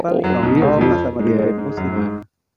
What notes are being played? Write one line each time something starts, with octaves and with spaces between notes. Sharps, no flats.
F#2 F#3
B1 B2
C#2 C#3
F2 F3
G#2 G#3
G#2 G#3
G#2 G#3
G#3
F#2 F#3
G#2 G#3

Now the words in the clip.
paling oh, iya nongkrong sih, sama iya. dengerin musik. Nah,